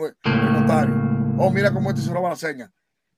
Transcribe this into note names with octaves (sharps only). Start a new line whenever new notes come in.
C#2 A2 A3 A#3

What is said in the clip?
del contrario. Oh, mira cómo este se roba la seña.